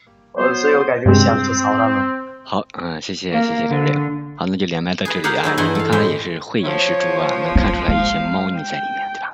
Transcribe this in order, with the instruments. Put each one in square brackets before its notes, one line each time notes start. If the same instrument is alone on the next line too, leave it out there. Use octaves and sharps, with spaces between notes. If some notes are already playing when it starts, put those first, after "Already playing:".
[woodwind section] F#3 B3 C5
[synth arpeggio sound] G2 C3 G#3 [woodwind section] C4
[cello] A#3
D3
[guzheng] G#4 B4
G4 G#4 A#4 F5 F#5
F#3 D#4 E4 G#4
G2 E3 A#4 F#5 G#5 C6
A4 F5
F2 A2 G#3 A4 G5
[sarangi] F3 [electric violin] C#5
[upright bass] F4
[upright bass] G#3 [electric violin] F5
[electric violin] G5